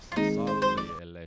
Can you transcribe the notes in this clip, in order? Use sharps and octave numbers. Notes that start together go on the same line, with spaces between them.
F4
D#3 G#3 C4 D#4
C5
C5
D5